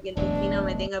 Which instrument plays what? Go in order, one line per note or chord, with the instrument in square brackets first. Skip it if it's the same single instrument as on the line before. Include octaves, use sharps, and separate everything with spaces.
[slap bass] E1 A1 F#3 [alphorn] D4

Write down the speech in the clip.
que el destino me tenga